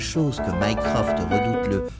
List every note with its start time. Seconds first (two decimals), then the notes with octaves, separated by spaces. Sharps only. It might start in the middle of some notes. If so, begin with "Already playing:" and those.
0.15 D3
0.37 D2 E5
0.53 C5
0.61 D2 D5
0.77 D5
0.84 D2 E5
0.99 D5
1.07 D2 E5
1.31 B3 F#5
1.54 B3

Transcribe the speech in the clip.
chose que Mycroft redoute le